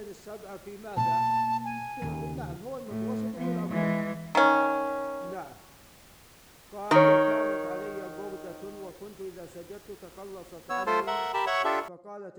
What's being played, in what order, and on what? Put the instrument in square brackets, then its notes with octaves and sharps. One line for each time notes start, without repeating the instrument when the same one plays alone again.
[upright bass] B2 A#3 [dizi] A5
[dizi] G#5
[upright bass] D#2 C#3
[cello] A2
F3 B3
E3 G#3
[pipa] D#3 C#4
[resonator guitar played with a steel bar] D#3 [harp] A#4 C#5
[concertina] B3 C#5 E6
A3 F4 A4 C5
A#4 E5 F#5
G4 A#4 A5 B5
C#5 E5 F#5 C#6
D4 F4 G4 A4 E5